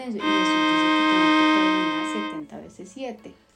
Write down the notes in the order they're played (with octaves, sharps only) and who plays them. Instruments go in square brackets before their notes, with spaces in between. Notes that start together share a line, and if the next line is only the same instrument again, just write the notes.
[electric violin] D#4 C5